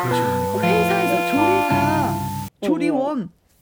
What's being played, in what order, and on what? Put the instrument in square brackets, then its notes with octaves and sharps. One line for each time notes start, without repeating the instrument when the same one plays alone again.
[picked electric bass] B2 [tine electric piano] B4 A5
[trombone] A2 [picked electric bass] F3 [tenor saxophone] F4
[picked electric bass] G#1 [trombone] D4
[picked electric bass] C2 G2 C#3 [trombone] E4 [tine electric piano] A5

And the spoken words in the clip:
아, 그러시군요. 어, 회사에서 네. 조리사, 조리원.